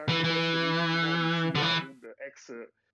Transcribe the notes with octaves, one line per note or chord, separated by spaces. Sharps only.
E3
E3
D3
E3